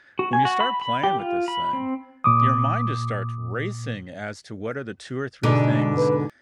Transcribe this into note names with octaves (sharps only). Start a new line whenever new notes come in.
F#4
G#5
F#4
B5
B5
G4
F4
B5
C4
A#2 D6 D#6
G#2 B2 D3 D4
B4